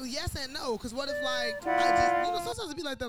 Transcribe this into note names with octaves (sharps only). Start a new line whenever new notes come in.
D5
E4 F4 D5 F#5